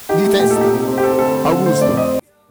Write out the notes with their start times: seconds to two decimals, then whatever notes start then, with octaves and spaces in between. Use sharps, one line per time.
0.09 D#4 G4
0.24 A3
0.40 A#2 G4
0.51 A4
0.56 D#4
0.61 G4
0.72 C3
0.87 C4
0.98 G4
1.03 C4 A4
1.19 D2 A4
1.35 C4
1.51 D3
1.66 A3 C5
1.81 F2 D5
1.97 C4 D#5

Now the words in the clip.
Di testa. Augusto.